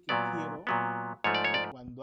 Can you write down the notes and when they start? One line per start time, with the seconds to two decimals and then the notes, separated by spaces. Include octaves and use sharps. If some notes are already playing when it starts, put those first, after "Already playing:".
0.09 A#2 F#3 B3 D5
0.67 A#2 F#3 B3
1.24 G#2 F3 A3 C#5
1.34 D5
1.44 C#5
1.54 D5